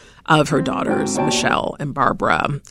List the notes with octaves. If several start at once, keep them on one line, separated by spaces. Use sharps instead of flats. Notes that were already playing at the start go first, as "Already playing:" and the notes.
C4 C5
G#2 D3 F#3 C4 G5
D#2 B2 C#5 D5 G5 A5